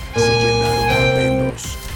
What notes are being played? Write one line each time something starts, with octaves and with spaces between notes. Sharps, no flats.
A#2 G#5
C3 G5